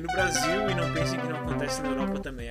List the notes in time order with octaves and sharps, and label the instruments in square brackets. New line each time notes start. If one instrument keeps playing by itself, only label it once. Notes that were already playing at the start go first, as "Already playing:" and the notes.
[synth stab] F#5
B2 G5
C4 F#5
E5
C4
C3 D5
C3 E5
D5
C3
B3
B3
C3
C4
C4
G3